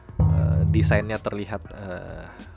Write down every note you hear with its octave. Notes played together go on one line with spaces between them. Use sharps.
E2 G2 B2 D#3